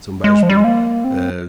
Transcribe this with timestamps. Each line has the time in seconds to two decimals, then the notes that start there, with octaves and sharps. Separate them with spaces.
0.24 G#3
0.43 F3
0.50 G3
0.57 G#3
0.64 A#3
1.04 C4